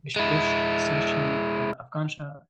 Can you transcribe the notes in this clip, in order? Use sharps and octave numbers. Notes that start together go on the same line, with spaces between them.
G#3 E4